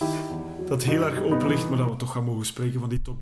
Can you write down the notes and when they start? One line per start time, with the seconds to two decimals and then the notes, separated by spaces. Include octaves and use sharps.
0.01 D#3 E4 G4
0.30 E2
0.59 F#3
0.88 G2 D#4 F#4
1.17 G3
1.31 B3 D#4
1.46 E3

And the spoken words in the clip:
dat heel erg open ligt, maar dat we toch gaan mogen spreken van die top